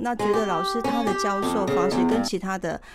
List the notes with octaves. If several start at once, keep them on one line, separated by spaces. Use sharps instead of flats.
G#3
G4
C#4
G4
F2
C#3
E2
G2